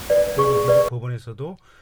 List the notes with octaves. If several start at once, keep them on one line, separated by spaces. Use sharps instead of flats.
B4 D5
G#4 C#6
B4 D5